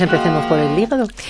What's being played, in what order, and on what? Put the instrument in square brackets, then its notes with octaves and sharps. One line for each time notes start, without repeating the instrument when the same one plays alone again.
[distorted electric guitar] F3 [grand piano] G#3 F#4 F#6 [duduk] A#3 [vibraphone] G5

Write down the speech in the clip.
empecemos por el hígado.